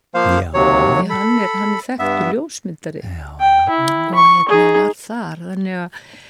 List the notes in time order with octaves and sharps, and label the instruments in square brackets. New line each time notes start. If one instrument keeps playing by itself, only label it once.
[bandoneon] F3 A#3 C5 F5
D#2 C3 F#3 C#5
A4 B5
G2 B3 E5
[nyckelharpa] G5
E4
C#6
D#4 G#4